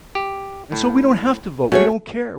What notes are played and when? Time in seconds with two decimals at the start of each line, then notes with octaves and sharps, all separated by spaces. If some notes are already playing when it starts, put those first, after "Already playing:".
0.15 G4
0.72 A2
1.72 A3 C#4 F#4 G#4 C#5